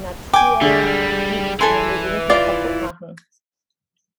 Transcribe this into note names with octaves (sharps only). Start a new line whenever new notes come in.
G5 G#5 D6
D3 G3 G#3
E3 A4 G#5 C6
F4 D5 D6